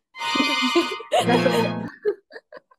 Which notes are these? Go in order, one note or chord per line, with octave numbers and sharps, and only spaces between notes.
A#5 C6 D6 D#6 F#6
A#2 F3 A3 B3 D#4 G#5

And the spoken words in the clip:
对不起，在说我吗？